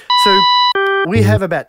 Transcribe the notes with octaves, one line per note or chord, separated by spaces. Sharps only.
B5
G4
G#2